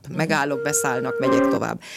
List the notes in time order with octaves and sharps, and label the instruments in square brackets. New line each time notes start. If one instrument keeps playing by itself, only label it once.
[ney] A#4
[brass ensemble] C#4 C5 [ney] G4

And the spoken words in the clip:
Uh-huh. Megállok, beszállnak, megyek tovább.